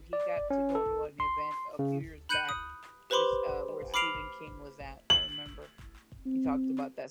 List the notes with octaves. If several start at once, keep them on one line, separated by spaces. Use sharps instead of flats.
D5
C#4
A4
C6
C#3
B5 F#6 G6 C#7 D#7 F#7
D#6
G4 B4 C5 B5 C6 D6
B5 D6 F6 C7 D7 F7
F#7
C4